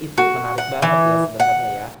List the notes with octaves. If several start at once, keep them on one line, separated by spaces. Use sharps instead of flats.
F#4
F#5
E3
F#5